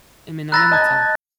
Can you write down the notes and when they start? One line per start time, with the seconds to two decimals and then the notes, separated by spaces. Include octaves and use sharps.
0.52 A#5 B5 E6 F#6 A6 A#6
0.71 D#5 A5 G#6